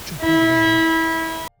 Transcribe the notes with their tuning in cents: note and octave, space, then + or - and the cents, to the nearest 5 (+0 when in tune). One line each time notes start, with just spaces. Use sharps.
E4 -20